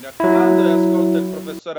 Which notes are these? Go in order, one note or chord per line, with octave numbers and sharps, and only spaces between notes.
F#3 E4